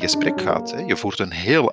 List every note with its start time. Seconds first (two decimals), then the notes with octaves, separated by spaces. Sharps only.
0.01 D#4
0.13 D4
0.25 C#4
0.37 F#3
0.49 A#3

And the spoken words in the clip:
gesprek gaat. Hè. Je voert een heel